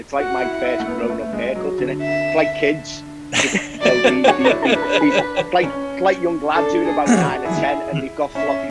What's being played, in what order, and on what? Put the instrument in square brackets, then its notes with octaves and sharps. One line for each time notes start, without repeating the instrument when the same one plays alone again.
[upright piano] F#4 [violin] F#5
[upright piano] E4
E4
A3
B3
B3
A3
G#3
F#3
D3
[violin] E5
[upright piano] F#3 [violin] D5
[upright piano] D4
[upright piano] F#4 [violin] C#5
[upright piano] D4
E4
[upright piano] D4 [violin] B4
[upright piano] C#4
[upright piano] D4 [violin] A4
[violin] G#4
F#4
[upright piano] E4 [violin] G#4
[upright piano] C#4 [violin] E5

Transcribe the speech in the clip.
it's like my first grown-up haircut, isn't it? It's like kids. it's like like young lads who are about nine or ten, and they've got floppy